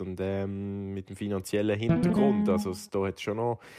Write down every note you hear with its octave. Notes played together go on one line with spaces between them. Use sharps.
E3
B3
F3
A3
G#3